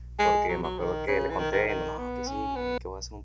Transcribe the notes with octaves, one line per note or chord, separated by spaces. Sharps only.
G#3
F#3
F#3
D#3
C#3
E3
D#3
D#3
D#3
B3
C#4
B3